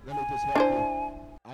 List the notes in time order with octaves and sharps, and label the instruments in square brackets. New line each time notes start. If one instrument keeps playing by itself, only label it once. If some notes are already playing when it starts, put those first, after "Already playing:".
[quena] G#5
[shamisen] D4 E4 C5